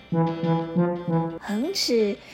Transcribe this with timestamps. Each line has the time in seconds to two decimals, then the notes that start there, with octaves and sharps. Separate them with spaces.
0.12 E3
0.43 E3
0.76 F3
1.08 E3